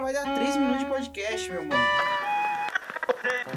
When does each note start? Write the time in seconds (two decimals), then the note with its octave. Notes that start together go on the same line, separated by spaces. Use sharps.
0.25 C#4
1.30 F#4
1.71 D5 B5
2.23 G#5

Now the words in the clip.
vai dar 3 minutos de podcast, meu mano.